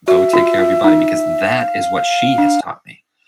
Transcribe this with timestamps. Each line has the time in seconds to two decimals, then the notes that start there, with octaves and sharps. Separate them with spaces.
0.07 F#4 E5
0.33 F4
0.59 F4
0.84 D#4
1.61 F5
2.38 D4